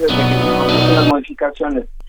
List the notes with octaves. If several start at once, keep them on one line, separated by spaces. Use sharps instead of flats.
B1 B2 F#3 B3 D4
B1 B2 F#3 D4
B1 B2 F#3 D4 D#4